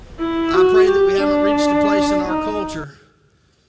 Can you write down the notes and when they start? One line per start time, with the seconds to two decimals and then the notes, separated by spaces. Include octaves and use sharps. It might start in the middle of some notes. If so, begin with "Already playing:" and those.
0.20 E4
0.54 F#4
0.88 G4
1.23 D4
2.27 D#4